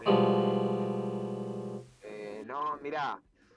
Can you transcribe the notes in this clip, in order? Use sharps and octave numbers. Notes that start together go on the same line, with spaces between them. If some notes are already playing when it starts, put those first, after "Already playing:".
B2 F3 G3 G#3